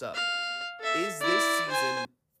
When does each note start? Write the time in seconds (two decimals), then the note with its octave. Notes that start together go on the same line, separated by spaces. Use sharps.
0.14 F5
0.80 A4 E5
1.20 E4 D5
1.69 C5 G#5